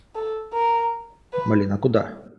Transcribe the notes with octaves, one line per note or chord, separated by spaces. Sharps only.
A4
A#4
B4